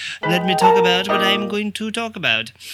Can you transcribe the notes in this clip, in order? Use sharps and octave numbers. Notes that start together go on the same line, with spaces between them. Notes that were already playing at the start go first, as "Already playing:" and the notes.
G#3 B4 G5
B2 A#4 A5 A#5
A#2 D#3 G4 D#5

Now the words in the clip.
Let me talk about what I'm going to talk about.